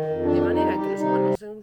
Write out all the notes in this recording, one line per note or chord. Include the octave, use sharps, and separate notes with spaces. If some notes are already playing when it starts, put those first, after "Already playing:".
Already playing: D#3
F2
D4
G3 D#4
G4
C3 D#4